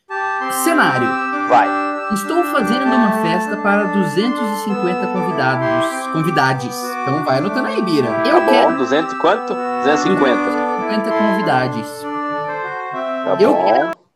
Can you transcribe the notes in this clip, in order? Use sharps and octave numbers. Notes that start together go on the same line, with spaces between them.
G4 A5
C4 C6
G4 D6
G4 E6
D4 D6
G4 E6
G4 E6
D4 E6
G4 D6
A3 A5
A4
D4
A4 A5
D4
C6
A4
B3 E6
A4
D6
E4
G4 C6
C4 D6
G4 D6
B3
F#4
D4
A3
G4
E4
G4 E6
C4
G4
B3
F#4
D4
B3 D6
A4
E4
A4 C6
D4 C6
A4
D4 D5
A4
C5
F#4
C4 E5
A4
E4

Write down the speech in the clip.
Cenário. Vai. Estou fazendo uma festa para 250 convidados, convidades. Então vai anotando aí, Bira. Eu tá bom, quero 200 e quanto? 250. 250 convidados. Tá eu bom. Quero,